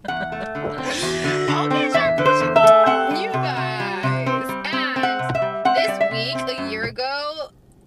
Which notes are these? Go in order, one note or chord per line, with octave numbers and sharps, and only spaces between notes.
E2 F#5
A3
D3
C4
E2
D3
D3
C4
E2 E5
D3
C5
E2
E5
A3
C4 F#5
G3
C3
C3
G3
C3
C4
G3
C4
C4
F#5
C3
E5
G3
C4 F#5
E5
G3 D5
E5
C3
C4
F#2